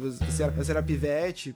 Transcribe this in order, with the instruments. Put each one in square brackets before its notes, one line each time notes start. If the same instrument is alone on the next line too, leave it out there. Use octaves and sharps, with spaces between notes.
[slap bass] D#2 D#3 E3